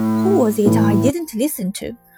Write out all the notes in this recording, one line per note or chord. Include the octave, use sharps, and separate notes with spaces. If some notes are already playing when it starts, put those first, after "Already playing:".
Already playing: A2
A2 E3